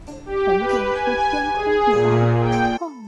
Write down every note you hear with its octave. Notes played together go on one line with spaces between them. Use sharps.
G4
B4
G#5
G#4
A#2
G5